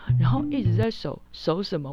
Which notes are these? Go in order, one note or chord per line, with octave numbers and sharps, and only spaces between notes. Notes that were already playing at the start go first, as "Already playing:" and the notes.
B2
B3 D4
A2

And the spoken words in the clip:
然后一直在守守什么？